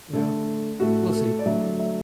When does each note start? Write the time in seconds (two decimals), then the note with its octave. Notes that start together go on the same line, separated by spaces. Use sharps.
0.13 D3 A3 A4
0.79 A2 A3 F#4
1.13 A4
1.39 D5
1.46 D3 F#3 A3 E5
1.80 E5